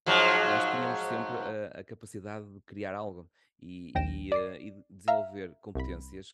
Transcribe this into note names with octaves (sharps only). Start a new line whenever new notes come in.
G#2 F3 F#3
A#1 D#2 G5 A#6 D7 E7
D5 D6 C7
E5 F5 A#5 E6 F6
C2 B5